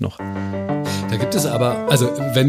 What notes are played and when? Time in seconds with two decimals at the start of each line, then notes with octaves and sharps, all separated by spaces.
0.19 G2
0.36 G2
0.53 G3
0.69 D3
0.86 G2
1.03 G2
1.20 G3
1.37 D3
1.53 E5
1.70 A3
1.87 B4
2.04 D4
2.20 E5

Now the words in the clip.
noch? Da gibt es aber, also wenn